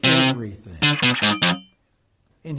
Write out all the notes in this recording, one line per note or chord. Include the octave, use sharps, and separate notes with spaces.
C3
D3
B2
G#2
F2